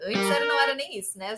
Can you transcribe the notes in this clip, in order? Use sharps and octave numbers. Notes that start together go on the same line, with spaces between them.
G3 A#4